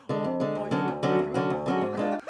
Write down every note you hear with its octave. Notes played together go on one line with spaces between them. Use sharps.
D3 G#3
F2
D3 G#3
D2
D3 F#3 C#4 F#4
D2
D3 F#3 C#4 F#4
D2
D3 F#3 C#4 F#4
D2
D3 F#3 C#4 F#4
G#2
G#3 D4 F4